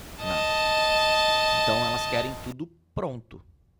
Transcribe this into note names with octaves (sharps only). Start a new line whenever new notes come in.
D#5 A5